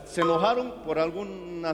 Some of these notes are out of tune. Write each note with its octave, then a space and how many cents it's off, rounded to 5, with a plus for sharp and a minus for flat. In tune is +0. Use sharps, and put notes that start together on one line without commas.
B4 +0 C6 +0 D#6 +10